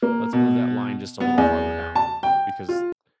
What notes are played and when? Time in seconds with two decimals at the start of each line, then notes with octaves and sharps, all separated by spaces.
0.02 A#3
0.33 B2
1.20 B3
1.38 E2
1.95 A5
2.23 G5
2.69 F4